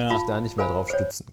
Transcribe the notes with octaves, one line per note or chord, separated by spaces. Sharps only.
F4 F5 A5 B5
A#4 C5 F5 G#5 A#5 B5
C5 C#5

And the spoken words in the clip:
ja. sich da nicht mehr drauf stützen